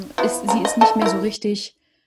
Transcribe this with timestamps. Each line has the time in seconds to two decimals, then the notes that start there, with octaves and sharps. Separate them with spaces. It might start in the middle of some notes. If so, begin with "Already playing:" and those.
0.18 F3 B3 E4
0.48 C#3 A#5
0.65 D#5
0.81 A4 D#5 A5
1.02 E4 A#4